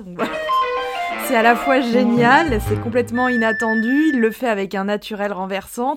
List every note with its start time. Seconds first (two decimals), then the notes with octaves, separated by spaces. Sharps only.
0.20 D#3
0.33 D#5
0.49 C6
0.61 B4
0.77 G5
0.96 F5
1.11 A2
1.24 D5
1.42 D#2
1.63 F5
1.93 G#3
2.17 D3
2.32 G5
2.48 A#1
2.66 G#2
3.15 A6